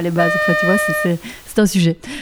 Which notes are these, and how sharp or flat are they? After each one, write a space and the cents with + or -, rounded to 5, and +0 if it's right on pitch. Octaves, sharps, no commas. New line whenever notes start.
D#5 -40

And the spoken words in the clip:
les bases enfin, tu vois, c'est, un sujet.